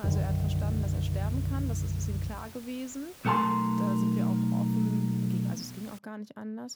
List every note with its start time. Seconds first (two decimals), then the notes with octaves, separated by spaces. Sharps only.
0.04 B1 F#2 D3 D#3
3.25 B1 A3 B3 A#4 A5 C6